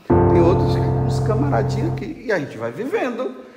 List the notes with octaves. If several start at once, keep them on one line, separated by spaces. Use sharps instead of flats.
F1 C2 G2 F3